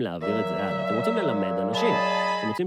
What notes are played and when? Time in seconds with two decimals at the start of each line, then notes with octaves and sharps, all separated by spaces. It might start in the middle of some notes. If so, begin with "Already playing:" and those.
0.21 A#2 F#3 E5
1.74 G#4 D#5 A5 B5